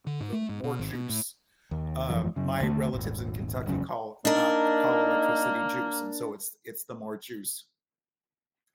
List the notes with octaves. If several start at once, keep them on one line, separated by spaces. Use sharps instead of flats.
D3
G#2
A3
G#2
B2
G#1
B2
A2
D#2
G1 F2 E3 F3
F#2 C#3
D#2 D3 A3
D#1 G#1
E1 B1 F#2 C#3
A#3 D4 D#4 A#4